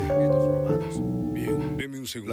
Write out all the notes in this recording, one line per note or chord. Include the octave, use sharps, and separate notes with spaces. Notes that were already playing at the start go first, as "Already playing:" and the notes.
Already playing: D3 G4
C#5
D2
C5
D3
B4
E3 A4
B1
B1
D2 A4